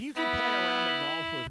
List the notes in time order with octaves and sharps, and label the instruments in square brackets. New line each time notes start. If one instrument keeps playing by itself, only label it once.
[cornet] B3 [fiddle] E4